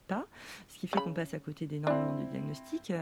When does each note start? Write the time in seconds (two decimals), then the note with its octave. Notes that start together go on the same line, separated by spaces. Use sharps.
0.93 C#3 B5
1.87 C4 D4 E4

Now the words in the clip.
pas, ce qui fait qu'on passe à côté d'énormément de diagnostics.